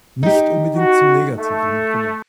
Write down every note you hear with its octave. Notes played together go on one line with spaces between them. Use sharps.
D#4 G4
F#4
A3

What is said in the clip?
Nicht unbedingt zum Negativen. Mhm, Genau.